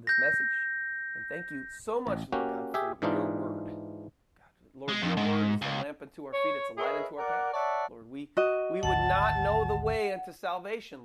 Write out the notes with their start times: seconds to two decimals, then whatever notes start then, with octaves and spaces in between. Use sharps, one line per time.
0.07 G6 A#6
2.07 A1
2.32 A#3 C#4 F#4 G4
2.74 G4 G#4 E5
3.02 G#2 E3 D4 D#4 F4
4.89 G#3
5.02 F2
5.17 G#2
5.62 C#2
6.32 C#5
6.78 G#4 A#4 B4 C#5 D#5 E5
7.18 A#4 D5 F#5
7.53 C#5 D5 E5 F#5 A5
8.37 F#4 D#5
8.83 G#1 D2 F#5 A5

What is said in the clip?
this message. And thank you so much, Lord God, for your word. God, Lord, your word is a lamp unto our feet, it's a light unto our path. Lord, we, we would not know the way unto salvation,